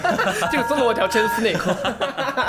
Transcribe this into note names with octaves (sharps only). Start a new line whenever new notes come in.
A#5 F6 G#6
A#5 F6 G#6